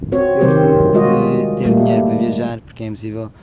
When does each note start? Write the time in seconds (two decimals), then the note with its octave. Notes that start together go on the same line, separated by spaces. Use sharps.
0.12 C4 F#4 C#5
0.41 C3 D#3 F#3 C4 G4 C5
0.93 G3 G#3 F4 F#4 D#5
1.65 A#2 G3 A3 A#3